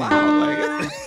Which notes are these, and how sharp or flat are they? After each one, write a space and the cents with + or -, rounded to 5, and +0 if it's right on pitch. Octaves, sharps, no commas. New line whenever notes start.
D4 +35